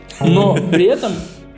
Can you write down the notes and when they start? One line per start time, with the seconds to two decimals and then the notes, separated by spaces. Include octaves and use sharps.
0.21 C#3 A3
0.38 F#3
0.54 E3 G#3